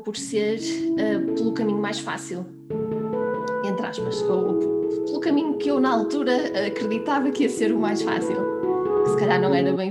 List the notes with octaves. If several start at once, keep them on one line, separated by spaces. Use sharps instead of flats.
C#3 F#3 A3 C#4
D#4
E4
E4
C#4
B3
A4
C#3 G#3
D#3 F#3 A3 A4
A4
B4
B4
B2 F#3 A3 A4
G#4
F#4
E4
G#4
A4
B4
B2 F#3 A3 A4
G#4
G#4
F#4
E4
G#4
B4
B2 G#3 B4
B4
A4
A4
G#4
F#4
E4
D#3 A3 F#4
A4
B4
A4
F#4
G#4
G#4
C#3 F#3 A3 A4
C#4